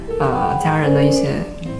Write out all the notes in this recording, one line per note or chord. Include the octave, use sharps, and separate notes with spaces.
A4 A#4
F#5 G5 B5
C#4 A#4 C5 D5 G#5